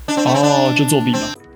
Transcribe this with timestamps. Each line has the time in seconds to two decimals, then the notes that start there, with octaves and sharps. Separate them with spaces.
0.08 D4
0.17 C4
0.26 A3
0.35 C4
0.43 D4
1.13 C4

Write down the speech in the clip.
哦，就作弊嘛？